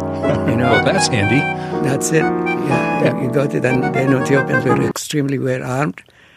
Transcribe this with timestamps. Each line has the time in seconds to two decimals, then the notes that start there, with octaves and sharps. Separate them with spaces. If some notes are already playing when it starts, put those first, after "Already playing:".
Already playing: F#2 D#3 G#3 C#4
0.23 F#2 D#3 G#3 C#4 E5
0.63 F5
0.72 D#3 F#3 B3 F#5
0.97 G#5
1.22 D#3 F#3 B3 G5
1.72 F3 A#3 D#4 F#4
2.21 F3 A#3 D#4 F#4 F#5
2.46 G5
2.71 E3 A3 D4 G#5
3.20 E3 A3 D4
3.69 D#3 F#3 A#3 G5
3.83 F#5
3.95 F5
4.07 C#5
4.19 D#3 F#3 A#3 C#5
4.36 C5
4.53 C5
4.69 C#3 F3 G#3 G#4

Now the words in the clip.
You know, well, that's handy. That's it. Yeah, yeah. You, got it, and the Ethiopians were extremely well armed.